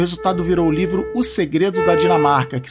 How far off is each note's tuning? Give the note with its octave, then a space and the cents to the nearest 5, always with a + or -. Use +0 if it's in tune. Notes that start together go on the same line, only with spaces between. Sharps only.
A4 -20
A4 +20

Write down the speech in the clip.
resultado virou o livro O Segredo da Dinamarca, que